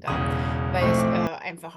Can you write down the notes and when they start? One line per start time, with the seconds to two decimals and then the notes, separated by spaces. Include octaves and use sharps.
0.07 E1 E2 C#3 D#6
0.81 B1 A2 F3 A3 C4 C#6
0.99 D6